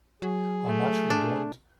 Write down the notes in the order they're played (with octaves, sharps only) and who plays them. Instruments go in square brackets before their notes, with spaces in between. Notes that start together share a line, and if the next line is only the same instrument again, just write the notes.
[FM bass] F#3 [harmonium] G#4
[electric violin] A3
[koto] D4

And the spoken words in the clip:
how much we don't